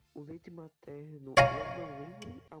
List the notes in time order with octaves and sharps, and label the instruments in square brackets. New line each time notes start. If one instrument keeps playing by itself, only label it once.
[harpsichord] C#5 F5 G#5 A#5